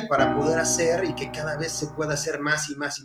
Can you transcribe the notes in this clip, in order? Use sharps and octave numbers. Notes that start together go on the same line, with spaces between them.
C2 B2 D#4 G5 D#6 F#7